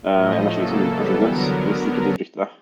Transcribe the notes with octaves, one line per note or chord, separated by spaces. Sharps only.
A2 F3 A3 D#5
C#3 F#3 A#3 A4
E3 G3 B3 A4
D3 F#3 B3 A#4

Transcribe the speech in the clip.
energi som ville forsvunnet hvis ikke de brukte det.